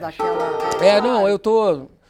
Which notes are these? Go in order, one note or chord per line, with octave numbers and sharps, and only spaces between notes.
G4 A4
A#4
D#5
G4 A4
A#4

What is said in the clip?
daquela é, é não, eu tô